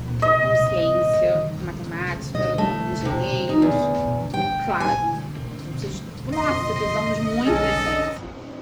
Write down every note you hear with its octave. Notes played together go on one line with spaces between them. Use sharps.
D#5
D#5
A3
C3
D#4
E2
G5
G#5
F2 D#5 C6
B1 C#4 G#4 A4 A5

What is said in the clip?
com ciência, com matemática, com engenheiros. Claro, nossa, precisamos muito da ciência.